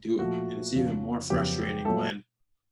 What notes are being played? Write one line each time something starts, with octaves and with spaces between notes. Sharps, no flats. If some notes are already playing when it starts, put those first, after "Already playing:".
A#2 F3 A3 F#4
F2 C#3 F3
F2 C#3 F#3 B3 G4
A#2 F#3 A3 A4